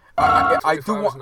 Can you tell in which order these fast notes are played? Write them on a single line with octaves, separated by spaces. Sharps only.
F5 C#6 F#5 F6 E6